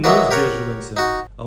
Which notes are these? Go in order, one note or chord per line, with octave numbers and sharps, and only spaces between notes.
E3 F#3 G#3 A#3 B3 F#4
G4 A#4 C#5 F#5
D#4 F#4